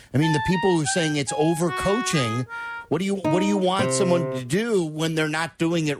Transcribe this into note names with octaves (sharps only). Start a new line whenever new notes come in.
A5
A#5
G5
G#5
F#4
G#4
A#4
D#4
C3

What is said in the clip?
I mean, the people who are saying it's over coaching, what do you what do you want someone to do when they're not doing it